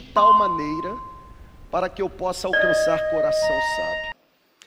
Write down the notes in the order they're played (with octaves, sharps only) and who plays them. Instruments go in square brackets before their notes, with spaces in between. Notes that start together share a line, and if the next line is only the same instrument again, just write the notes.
[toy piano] C6
[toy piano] D5 [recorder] D#5
[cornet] A#5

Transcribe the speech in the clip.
tal maneira para que eu possa alcançar coração sábio.